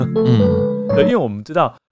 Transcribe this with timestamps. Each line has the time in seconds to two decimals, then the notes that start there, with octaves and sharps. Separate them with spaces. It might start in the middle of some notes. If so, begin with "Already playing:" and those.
Already playing: C#3 F3 A3
0.16 A4
0.40 D3 G#3 B4
0.89 A2 F#3 A3 C#5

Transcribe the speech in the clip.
嗯， 对，因为我们知道